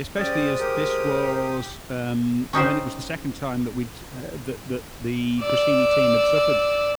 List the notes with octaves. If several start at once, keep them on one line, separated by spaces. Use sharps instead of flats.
G#3 C#4 G4 C5 D5 D#6
G4 A#4
C#4 D#4 G4 C5
D5 E6